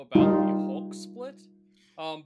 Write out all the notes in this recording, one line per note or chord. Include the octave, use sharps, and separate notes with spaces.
G3 D#4 F4